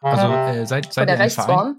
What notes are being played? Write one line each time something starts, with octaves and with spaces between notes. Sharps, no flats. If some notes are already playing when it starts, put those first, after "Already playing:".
C#3
G3
C3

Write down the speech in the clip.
Also äh, seid, seid ihr ein Verein?